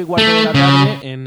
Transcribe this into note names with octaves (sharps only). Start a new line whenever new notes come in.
A3
C#3